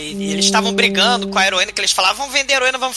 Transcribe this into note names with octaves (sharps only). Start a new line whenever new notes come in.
G3